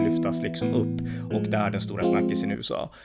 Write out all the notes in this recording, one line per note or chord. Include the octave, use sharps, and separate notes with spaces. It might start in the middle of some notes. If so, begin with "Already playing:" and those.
Already playing: E3 B3 E4
A2 E3 B3
A2 F3 G#3
F3 G#3 C4 F4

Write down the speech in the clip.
lyftas liksom upp och det är den stora snackisen i USA.